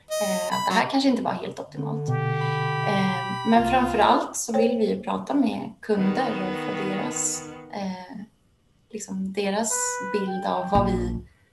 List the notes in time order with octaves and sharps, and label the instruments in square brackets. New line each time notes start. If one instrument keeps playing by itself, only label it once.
[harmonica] D#5
B5
F#3
[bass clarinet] D3
[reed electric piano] B2 [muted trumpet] G4
[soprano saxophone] B5
[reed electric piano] C2 F5 [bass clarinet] A#3 [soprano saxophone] F4
[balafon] A#3 C5 C#5 G5
[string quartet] D#3 B3
[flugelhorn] B4
G5
[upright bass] A#1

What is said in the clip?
eh, att det här kanske inte var helt optimalt. Eh, men framför allt så vill vi ju prata med kunder och få deras, eh, liksom deras bild av vad vi